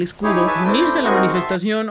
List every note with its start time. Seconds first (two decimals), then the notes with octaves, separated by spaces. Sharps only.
0.23 D#4 E4 G4 G#4 C#5
0.47 B4 C#5 E5 G#5 A5
0.64 A3 C4 D4 E4 G5
1.04 C4 D#4 F#4 G#4 A#4 C#6
1.34 E5 A5 C6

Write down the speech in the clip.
escudo y unirse a la manifestación